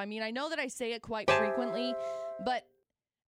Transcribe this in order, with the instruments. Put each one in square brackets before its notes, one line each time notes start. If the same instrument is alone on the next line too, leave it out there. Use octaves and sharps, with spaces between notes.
[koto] G4 G#4 A5 [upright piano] C5 [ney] E5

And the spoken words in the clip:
I mean, I know that I say it quite frequently, but